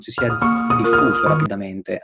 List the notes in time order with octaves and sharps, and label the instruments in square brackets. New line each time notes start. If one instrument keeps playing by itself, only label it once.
[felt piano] F6
D#6
[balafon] A#3 [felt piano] C#6
[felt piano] D#6
[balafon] F4 A#4
[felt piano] F6
D#6
[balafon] D#3 [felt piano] C#6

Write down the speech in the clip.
si sia diffuso rapidamente